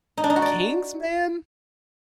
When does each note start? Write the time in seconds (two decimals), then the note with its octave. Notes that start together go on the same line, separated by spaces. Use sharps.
0.17 D#4
0.24 D4
0.30 D#4
0.36 F#4
0.42 D5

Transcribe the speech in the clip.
the Kings, man.